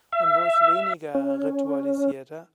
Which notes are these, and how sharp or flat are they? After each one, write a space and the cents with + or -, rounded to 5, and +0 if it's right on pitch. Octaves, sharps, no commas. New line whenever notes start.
E5 +25
C#4 +0